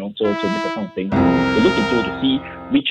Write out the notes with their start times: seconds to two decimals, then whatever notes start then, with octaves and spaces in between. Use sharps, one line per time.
0.25 E4
1.12 C2 F2 A#4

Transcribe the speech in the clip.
know, so so these are some things to, to look into to see which